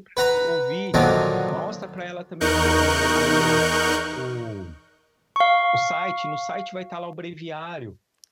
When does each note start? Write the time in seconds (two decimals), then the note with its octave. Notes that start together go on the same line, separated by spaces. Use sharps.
0.17 B4 F#5 A#5 B5
0.94 A#2 D3 D#3 F3 F#3 A#3
2.41 E2 D#4 A#4 C#6 F#6 G6
5.36 F5 C#6